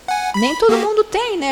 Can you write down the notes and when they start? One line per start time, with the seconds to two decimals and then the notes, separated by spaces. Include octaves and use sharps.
0.08 F#5 G#5
0.34 B5 B6
0.69 A#3 F#4 G4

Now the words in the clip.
nem todo mundo tem, né?